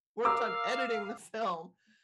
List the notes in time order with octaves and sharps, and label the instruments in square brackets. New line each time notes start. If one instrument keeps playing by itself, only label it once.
[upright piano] A#4 D6 E6 [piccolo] F5